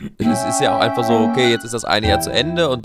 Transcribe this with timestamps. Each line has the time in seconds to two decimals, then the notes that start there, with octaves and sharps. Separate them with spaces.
0.25 C#4 E5 G5
1.09 A#3
1.44 F#6
2.04 E2 E4 G5